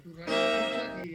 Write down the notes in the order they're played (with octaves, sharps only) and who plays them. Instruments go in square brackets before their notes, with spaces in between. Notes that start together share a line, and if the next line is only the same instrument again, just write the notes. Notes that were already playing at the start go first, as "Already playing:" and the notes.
[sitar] C3 D#4 A#4 [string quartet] A#3 E5